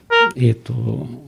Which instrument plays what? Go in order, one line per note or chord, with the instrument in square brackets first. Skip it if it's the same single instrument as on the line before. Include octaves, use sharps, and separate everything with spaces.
[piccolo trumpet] A#4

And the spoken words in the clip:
えー、と